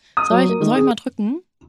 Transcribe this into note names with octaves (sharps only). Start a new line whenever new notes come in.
D#6
F#3
A#3
D#3
G#4